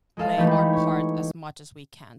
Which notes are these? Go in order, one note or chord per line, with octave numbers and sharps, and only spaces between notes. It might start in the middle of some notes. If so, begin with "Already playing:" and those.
G#3 G#4 A4 F5
E3 G#3 A3 D#4 G4 B4
C#5